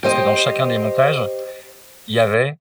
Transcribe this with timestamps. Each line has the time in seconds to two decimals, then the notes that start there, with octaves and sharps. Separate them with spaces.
0.03 G4 C5 D#5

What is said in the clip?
Parce que dans chacun des montages, il y avait,